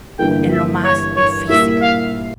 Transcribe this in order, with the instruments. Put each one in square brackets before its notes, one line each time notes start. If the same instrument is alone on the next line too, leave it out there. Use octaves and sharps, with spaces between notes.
[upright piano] G1 G2 E3 A#3 [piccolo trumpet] G5
[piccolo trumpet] E5
C#5
C#5
[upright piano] A#2 G3 A#3 E4 [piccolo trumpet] E5
[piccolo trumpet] F5